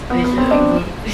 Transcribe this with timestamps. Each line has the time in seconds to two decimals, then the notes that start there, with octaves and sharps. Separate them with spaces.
0.10 B3
0.24 B3
0.38 C4
0.51 D4